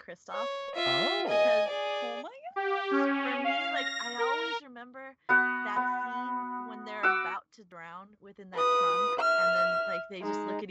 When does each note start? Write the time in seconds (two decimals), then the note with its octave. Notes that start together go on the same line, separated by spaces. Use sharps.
0.32 C#5
0.75 F4 E5
1.27 D#5 G#5
1.68 G#4 D5
2.56 G4
2.91 C#4
3.44 F5
3.76 A#6
4.18 A#4
5.29 B3 F#4 F#5
5.76 B3
7.03 F#4 F#5 D6 E6
8.54 B4 D#6
9.20 E5 F6
10.22 G#3 D#4